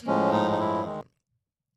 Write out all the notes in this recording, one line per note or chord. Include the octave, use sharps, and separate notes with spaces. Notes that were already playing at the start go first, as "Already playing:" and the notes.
A2 F3 G#3 C#4
D#4
D#4
E4
D#3 G#3